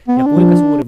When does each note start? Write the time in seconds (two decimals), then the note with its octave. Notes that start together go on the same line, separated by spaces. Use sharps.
0.08 B3
0.18 C4
0.26 D4
0.36 F3